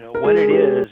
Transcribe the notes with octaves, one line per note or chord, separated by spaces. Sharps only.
A#4
G#3 G#4
C#4 G4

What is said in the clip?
know, what it is,